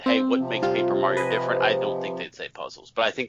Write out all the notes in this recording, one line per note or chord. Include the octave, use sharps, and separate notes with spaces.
C4
C3 F3
G3 F4
B4 D#5 G#5